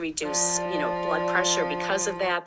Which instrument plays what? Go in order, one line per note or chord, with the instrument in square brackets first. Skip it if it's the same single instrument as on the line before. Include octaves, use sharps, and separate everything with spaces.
[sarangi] F3 [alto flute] D5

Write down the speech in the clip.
reduce, you know, blood pressure. Because of that,